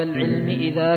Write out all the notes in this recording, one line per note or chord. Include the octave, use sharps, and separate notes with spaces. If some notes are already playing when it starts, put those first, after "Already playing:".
C3
A#2
C3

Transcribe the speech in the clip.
العلم إذا